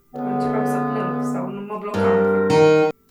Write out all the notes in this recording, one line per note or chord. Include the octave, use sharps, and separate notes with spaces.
C#2 D3 B3
G2 C4 G4 A#4
D#3